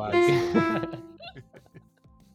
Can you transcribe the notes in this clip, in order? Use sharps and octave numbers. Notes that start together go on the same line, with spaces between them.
F4
E4